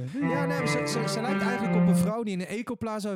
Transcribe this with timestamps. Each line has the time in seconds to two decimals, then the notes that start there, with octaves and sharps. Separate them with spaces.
0.22 E3
0.58 D3
0.92 G3
1.28 G3
1.62 F3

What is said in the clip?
Ja, nee, maar ze, ze, ze lijkt eigenlijk op een vrouw die in een Ecoplaza